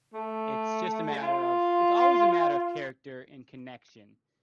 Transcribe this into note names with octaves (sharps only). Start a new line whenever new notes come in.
A3
F4